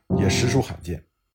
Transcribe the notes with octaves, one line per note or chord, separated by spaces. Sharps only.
G1 F2 C3 F3